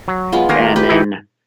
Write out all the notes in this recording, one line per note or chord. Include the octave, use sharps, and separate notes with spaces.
F#3
G#3 B3 F4
D#3 G#3 A#3 G#4 A#4
G4 B4
E3 D#4 E4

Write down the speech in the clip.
And then